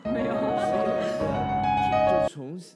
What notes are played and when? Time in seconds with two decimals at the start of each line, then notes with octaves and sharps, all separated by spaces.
0.05 C#2 D#5
0.09 B2
0.19 C#5
0.34 D#5
0.48 F#5
0.61 D#5
0.73 C#5
0.85 D#5
1.20 G#1 F#2 C#3 C#5
1.34 F#5
1.49 F#5
1.64 G#5
1.77 F#5
1.92 D#5
2.07 C#5